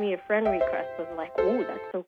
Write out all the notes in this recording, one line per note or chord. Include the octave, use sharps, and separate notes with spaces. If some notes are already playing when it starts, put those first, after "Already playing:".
Already playing: G5
E5 G5
C5 E5
A4 C5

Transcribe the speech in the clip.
me a friend request was like, ooh, that's so